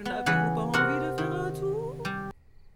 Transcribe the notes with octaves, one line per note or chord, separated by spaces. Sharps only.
B3
C#3 E3 F#5 G#5 B5
C3 F#4 A#4 F#5
D#3
G3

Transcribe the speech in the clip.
N'avez-vous pas envie de faire un tour?